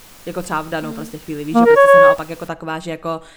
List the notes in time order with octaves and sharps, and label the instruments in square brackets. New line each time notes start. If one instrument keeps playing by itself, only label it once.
[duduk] A#3
A#4
C#5
C#5